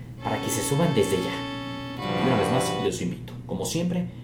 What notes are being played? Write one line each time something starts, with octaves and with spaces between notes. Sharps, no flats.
C#4 A4
G2 C#3 F3 G3 F#4 B4